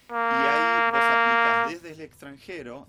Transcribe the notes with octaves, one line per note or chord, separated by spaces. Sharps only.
A#3
A#3